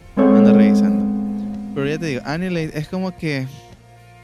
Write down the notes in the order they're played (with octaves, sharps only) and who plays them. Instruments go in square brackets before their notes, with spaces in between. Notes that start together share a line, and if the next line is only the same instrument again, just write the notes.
[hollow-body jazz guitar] G#3 B3 C4 A4 C#5